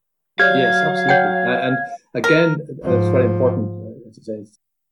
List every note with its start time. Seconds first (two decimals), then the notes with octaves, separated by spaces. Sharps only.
0.39 F#3 G4 C#5 D5 F5 F6 G#6
1.09 C#5 F#5 G5
2.24 A#4
2.83 G#2 F3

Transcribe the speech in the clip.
Yes, absolutely. Uh, and again, it's very important uh,